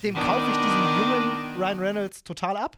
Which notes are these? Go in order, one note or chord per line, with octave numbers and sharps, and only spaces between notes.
D#3 B3 D4